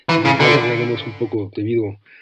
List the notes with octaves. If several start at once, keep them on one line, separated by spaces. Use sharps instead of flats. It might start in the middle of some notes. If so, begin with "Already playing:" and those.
E3
C#3
D3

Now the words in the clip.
de lo cual hablaremos un poco debido